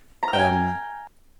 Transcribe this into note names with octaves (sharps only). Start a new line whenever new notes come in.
A#5
F6
G5
G#5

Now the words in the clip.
ähm,